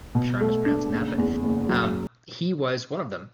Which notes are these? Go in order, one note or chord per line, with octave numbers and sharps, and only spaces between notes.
B2
A3
D4
F#1
E2
F#1
F#3